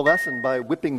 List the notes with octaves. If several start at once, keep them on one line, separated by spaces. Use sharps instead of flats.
A#6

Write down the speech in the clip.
lesson by whipping